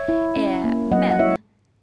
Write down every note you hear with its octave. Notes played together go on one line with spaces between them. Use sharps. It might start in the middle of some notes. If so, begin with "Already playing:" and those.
Already playing: C#5 E5
E4
C#4
A#3
F#3 D#5 F#5
F#5
E4 C#5 E5